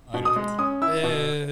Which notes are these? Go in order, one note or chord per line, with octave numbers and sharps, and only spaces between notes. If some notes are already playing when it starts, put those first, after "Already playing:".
B2
D#6
G#3
C#4 D#6
E4 E6
B2